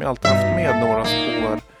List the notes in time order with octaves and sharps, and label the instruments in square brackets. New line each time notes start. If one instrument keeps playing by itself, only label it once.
[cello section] G2 B2 D#4 [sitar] E5
[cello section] A4
[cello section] A#2 D#4 [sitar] A#3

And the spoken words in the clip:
ju alltid haft med några spår